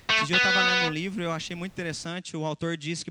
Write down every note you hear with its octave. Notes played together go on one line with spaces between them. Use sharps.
A3
B3